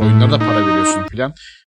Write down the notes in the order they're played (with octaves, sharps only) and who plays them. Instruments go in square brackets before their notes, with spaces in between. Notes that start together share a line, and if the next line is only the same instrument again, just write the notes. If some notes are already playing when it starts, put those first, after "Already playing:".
[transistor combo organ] A2
D#4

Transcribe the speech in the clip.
Oyunlara da para veriyorsun falan.